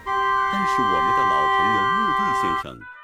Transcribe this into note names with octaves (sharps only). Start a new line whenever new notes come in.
G4 C6